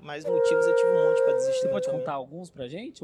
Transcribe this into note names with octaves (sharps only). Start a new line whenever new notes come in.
A#4 C5 D5